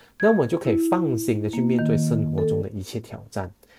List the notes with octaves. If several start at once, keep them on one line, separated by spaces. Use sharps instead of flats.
G#6
E4
A#3
D#3
A4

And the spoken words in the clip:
那我们就可以放心的去面对生活中的一切挑战。